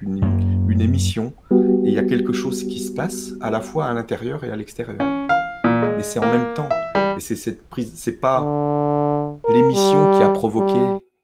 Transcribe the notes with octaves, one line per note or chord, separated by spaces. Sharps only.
F#2 A#3
G3 B3 F#4 G4
C#4
F5
A#2
G#3
A#3
E5
G3
D3
A#4
G3
G3